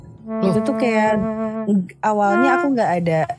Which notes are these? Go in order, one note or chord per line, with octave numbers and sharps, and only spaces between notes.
A3
F4